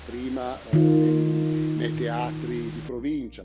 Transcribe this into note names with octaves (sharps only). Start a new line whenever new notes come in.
D#3 F4